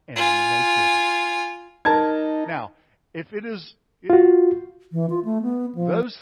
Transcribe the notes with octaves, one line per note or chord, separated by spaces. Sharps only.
F4 G#5
D#4 A#4 A5 G#6
F4 F#4
E3
F4
A3
B3
F3